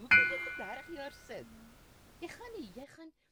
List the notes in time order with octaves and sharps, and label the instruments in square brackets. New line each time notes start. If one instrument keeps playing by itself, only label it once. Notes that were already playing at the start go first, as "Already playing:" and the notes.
[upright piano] F#6 C7 D7 D#7